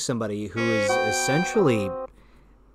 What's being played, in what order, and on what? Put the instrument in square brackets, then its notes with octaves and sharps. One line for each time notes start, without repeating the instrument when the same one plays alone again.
[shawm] C#4 [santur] C5 D#5
[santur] B3 F#4 D#5 [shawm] G5
[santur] C4 D#5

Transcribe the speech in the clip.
somebody who is essentially,